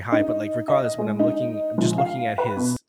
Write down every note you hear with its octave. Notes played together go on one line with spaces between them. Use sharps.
D#4
D#5
G#3
D#4
A#1
F5
B4
B2